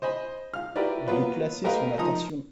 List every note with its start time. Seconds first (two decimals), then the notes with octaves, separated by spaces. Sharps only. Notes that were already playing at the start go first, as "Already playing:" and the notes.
0.02 C5 D#5 G#5 B5
0.54 F5 F6
0.76 E4 F#4 G4 A#4 B4 D5
1.08 F#3 A#3 B3 F4 B4
1.64 A3 G4 A#4 B4 D#5 F5
1.98 F3 D#4 A#5 D#6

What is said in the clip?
de placer son attention